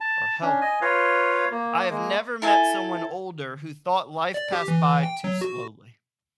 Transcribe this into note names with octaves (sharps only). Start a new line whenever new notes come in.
A5
C#4 D4
D#5 G#5
F4 B4 C#5 F5
A#3
G#3 A#3
E4 A4 G#5
D5
G4
E3
G5
F#3
F#4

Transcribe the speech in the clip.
or health. I have never met someone older who thought life passed by too slowly.